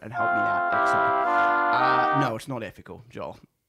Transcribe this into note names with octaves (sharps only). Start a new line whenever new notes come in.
A3 C4 F4 F5
G3 C4 E4 G4
B3 D4 F4
A#3 D#4 G4 F#5